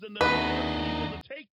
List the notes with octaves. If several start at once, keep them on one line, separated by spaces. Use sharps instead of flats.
D#2 C3 D4 D#4 F#4 G#4 B4